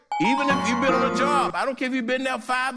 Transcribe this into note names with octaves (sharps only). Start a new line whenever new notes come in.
G#5
A#5
C6
F#2 C#6
F3 A#3 F4 D#6
D#6